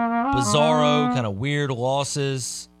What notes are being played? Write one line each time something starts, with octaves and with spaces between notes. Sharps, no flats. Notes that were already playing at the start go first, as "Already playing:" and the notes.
Already playing: A#3
C#4
G#3
A#3
B3